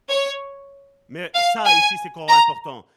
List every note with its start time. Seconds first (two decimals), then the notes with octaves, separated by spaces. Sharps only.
0.09 C#5
1.35 F5
1.65 G#5
2.28 A#5